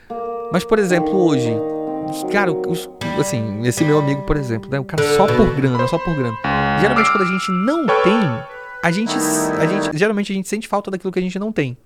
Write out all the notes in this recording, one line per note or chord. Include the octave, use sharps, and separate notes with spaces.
A#3
D#3
D#4
C4
F#3
G3
G3
D3
B2
C5 B5
C#2
D6 E6 F6 C7 D7
A4 B4 C#5 G5 C#6 F6
B4
D#3 G3 A3 B3 D#4 E4